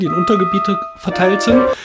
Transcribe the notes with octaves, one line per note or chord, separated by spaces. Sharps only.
E5 D#6
D#4 F4 D5
F#2 G3 C5 D5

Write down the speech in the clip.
die in Untergebiete verteilt sind.